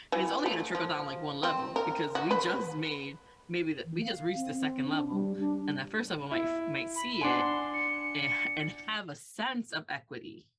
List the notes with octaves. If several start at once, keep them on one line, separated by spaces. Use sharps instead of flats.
E3
A3
F3
C4
A#4
F#4
B4
E3
F5
C4
C4
D4
G3
D4
E4
B5
D4 F#5 G#5 C6
C#7